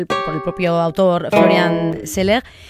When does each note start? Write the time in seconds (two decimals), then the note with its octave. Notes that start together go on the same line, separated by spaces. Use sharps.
0.10 G4 C#5
1.32 E3 G#3